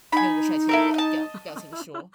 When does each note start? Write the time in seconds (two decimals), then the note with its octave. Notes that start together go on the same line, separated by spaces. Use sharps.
0.12 D#4 G#5 B5
0.69 E4 A4 A#4
0.94 D#5 A5